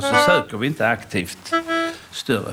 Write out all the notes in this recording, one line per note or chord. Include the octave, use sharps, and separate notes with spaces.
C#4
B3 D4
E4
E4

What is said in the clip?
så söker vi inte aktivt större